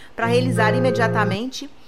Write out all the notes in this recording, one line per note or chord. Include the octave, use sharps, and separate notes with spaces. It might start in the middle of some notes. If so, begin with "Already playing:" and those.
A#2 F3
G#4 C5
A#2 F3